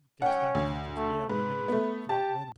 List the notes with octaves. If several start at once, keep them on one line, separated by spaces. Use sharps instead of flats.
C#4 F#5 G5
D2
A3
G#2 B4
A3 B3
G4 A5